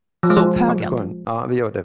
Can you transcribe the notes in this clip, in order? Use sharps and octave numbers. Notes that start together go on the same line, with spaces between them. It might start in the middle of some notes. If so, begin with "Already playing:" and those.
F3
G#3
F3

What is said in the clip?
sophögen. Ja, vi gör det.